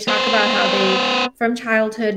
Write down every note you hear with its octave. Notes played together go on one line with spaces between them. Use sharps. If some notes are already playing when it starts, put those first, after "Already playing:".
B3 C5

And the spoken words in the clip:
talk about how they, from childhood,